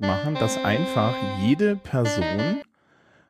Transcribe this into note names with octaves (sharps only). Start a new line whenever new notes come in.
D4
C4
D4
D#4
D4